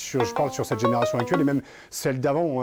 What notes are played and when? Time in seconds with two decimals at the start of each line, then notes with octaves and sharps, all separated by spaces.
0.20 A#3
0.36 C4
0.72 A3
0.85 C#5
1.02 D#5
1.20 B3
1.34 C#4